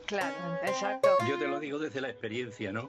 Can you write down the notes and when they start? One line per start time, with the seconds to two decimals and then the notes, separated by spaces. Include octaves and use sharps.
0.21 C#4
0.67 C4
1.04 C#5
1.20 F4